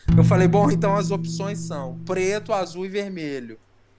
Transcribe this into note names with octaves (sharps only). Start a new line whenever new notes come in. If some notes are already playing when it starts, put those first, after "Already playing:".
A#2 E3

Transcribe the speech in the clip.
Eu falei, bom, então as opções são preto, azul e vermelho.